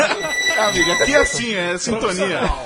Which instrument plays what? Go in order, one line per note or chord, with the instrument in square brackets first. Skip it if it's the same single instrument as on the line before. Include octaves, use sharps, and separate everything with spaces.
[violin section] B6